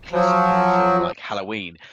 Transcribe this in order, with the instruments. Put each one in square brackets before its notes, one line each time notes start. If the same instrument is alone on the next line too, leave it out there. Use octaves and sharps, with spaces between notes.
[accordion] F3 F#3